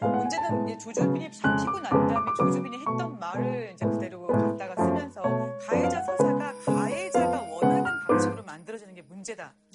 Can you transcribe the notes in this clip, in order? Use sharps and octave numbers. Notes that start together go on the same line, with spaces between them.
A2 G#3 B3 F5
F#5
G#5
A5
A2 G#3 B3
C#3 F#3 B3
F2 C#3 G#3 F#6
D6
F2 C#3 G#3 B3 D6
D6
D6
C#3 F#3 B3 D6
B2 A3 C#6
B2 G#3 B3
A2 G#3 B3
A2 G#3 B3 B4
F#2 F3 A3
B2 A3 C#5
F#2 F3 B3 D5
F5
F#5
C#5
C#3 G#3 B3 B4
C#3 G#3 B3 B4
C#5
F2 F3 B3 F5
C#3 G#3 B3 F#5
F6
G#2 F3 B3 D6